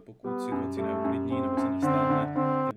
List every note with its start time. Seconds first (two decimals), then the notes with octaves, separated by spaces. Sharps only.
0.24 G3 B3
0.52 F#2
0.77 G3 A3
1.04 F#2
1.30 F#2 C4
1.57 F#2
1.82 D3 C4
2.09 D3
2.36 D3 C4